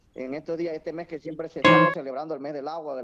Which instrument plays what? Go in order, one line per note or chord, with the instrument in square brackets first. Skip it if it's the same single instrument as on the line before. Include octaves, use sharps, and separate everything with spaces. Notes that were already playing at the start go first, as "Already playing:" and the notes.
[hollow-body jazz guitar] E3 F3 D#4 [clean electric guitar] C5 [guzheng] C#5